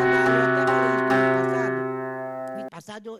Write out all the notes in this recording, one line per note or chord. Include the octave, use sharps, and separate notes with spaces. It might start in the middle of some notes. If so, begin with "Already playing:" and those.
Already playing: C3 F#4
C3
C3
C3